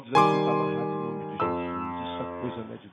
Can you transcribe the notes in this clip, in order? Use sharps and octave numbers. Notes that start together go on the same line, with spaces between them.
D#3 G3 G#5 C6 D6
F2 E6